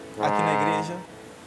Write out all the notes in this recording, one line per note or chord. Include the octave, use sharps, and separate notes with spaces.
G#2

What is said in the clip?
aqui na igreja